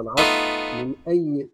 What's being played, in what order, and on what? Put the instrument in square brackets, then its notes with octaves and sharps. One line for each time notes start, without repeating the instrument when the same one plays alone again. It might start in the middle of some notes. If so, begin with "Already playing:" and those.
[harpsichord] A3 B3 D#4 F4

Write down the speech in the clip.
العصر من أي